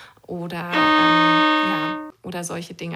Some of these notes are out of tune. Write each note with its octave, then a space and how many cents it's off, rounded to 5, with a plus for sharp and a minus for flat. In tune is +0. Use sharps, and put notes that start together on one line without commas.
D#4 -15 C#5 -25